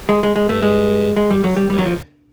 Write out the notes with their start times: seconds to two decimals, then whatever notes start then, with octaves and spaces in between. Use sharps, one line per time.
0.09 G#3
0.23 G#3
0.36 G#3
0.49 A3
0.62 G#3
1.17 G#3
1.31 G3
1.44 F#3
1.56 G3
1.70 G3
1.78 F#3
1.86 F3